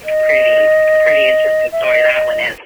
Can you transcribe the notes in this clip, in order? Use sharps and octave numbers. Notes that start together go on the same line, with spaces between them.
D#5
E5
D#5
D#5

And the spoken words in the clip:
Pretty pretty interesting story that one is.